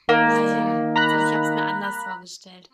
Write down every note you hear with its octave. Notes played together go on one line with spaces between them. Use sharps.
D#3 A#3
A#5 B5 F#6